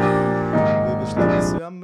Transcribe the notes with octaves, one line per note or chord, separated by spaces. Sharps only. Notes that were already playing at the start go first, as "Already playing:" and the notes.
Already playing: A#2 F3 A#3 D4 G4
G#2 D#3 A#3 D#4
C2 A#2 F3 G#3 D4